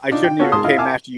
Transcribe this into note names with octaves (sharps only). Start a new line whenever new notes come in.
D4 D#4 F4
G5
B3 C#4 F4 F#4 A4
G#2 G#4 A5 C6 D#6
E4 F4 D#5 F5
E5 F5 G#5 A5 D6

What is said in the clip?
I shouldn't even came after you.